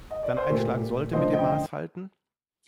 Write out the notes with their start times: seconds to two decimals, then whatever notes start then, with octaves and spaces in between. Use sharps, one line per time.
0.11 D#5
0.23 D5
0.37 C5
0.50 A#2 A3 G4 A#4
1.13 D3 F3 A3 C5 D#5
1.33 D#5 G5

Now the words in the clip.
dann einschlagen sollte mit dem Maßhalten?